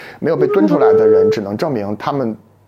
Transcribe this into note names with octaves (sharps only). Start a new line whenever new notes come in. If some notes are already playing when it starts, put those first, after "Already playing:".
F#4
G#4
D#4
D4
A4